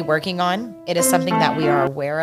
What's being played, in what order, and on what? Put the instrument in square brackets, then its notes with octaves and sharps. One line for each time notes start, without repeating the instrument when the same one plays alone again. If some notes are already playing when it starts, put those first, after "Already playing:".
Already playing: [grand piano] E4 E5
C4 C5
A3 A4
F4